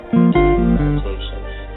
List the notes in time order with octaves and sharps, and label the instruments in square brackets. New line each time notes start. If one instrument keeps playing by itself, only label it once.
[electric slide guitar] F3 A#3
D3 F4
F3 A#3
D3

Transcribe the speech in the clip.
deep meditation.